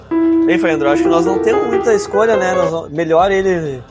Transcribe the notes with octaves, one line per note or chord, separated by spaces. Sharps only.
E4
E4
F4
G4
F#4
A#4
A4
G#4
G4
G#4
B4
C5
C#5